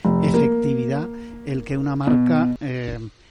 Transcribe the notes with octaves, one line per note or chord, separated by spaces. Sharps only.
F1
A#3
B2